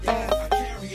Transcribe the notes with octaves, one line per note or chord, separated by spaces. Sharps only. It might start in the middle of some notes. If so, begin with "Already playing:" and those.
A3 A#3 D4
C4 D#5
G#4 G5